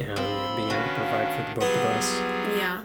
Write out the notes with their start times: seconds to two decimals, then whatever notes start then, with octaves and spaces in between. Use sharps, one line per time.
0.16 F3 C4 B5 C6 E6
0.70 D#3 C#4 D4 F#4 B4 F5
1.61 F#3 G3 B3 F4 G#4